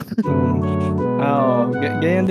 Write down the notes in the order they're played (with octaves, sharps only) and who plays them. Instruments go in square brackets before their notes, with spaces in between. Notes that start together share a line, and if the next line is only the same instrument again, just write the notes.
[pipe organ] F#2 D3 F#3 A3 B4
C#5
B2 G#3 B3 B4
D5
G#2 G#3 B3 F#5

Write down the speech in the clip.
Mm. Ah, oo. G- ganyan